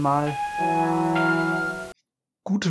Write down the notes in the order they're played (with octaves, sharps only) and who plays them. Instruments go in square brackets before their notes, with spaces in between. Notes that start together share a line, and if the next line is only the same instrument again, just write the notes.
[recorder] G#5
[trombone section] E3 F#3
[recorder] F6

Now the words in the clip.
mal gute